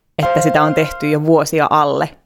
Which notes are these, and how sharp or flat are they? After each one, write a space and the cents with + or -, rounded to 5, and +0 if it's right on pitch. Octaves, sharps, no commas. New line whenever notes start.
C5 +0 F5 -15